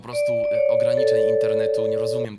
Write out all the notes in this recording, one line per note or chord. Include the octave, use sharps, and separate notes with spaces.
D5
D5
C#5
A4